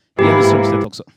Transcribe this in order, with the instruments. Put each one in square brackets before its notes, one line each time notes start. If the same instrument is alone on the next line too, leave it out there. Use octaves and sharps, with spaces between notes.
[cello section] G#2 E3 A#3 E4 [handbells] G4